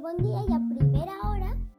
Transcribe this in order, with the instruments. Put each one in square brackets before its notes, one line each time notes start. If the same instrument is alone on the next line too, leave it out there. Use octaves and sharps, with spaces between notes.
[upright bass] B2
A#3
C#3 E3
E4
F1